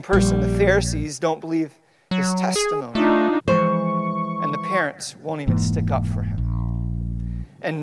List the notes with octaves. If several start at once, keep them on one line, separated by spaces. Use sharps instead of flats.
A#1 G3
F#3
G#4
A3 D4 D#4 F4
E3 F3 G#3 C5 C#6
F1 G#2 E3 A#3
A#1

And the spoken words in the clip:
person. The Pharisees don't believe his testimony. And the parents won't even stick up for him. And